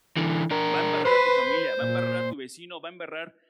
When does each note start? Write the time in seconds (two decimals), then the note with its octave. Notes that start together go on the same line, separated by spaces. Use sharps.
0.17 D3 E3
0.51 D4 A#4
1.05 B4 C5
1.80 A#2